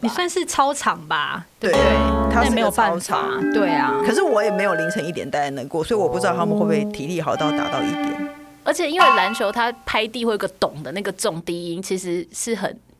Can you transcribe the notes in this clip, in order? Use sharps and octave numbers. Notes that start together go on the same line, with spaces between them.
C#2 C#3 A3 C#4
G4
B3
D4
C4
A5
G#4
G#4
G#5
D#5
D#5
G6
D#5
B2
G#3
D4 G5
G5 C6 C#6 F6 E7 F#7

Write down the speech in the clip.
你算是操场吧？对对，他也没有办法。对啊，可是我也没有凌晨一点待在那过，所以我不知道他们会不会体力好到打到一点。而且因为篮球，它拍地会有个懂的那个重低音，其实是很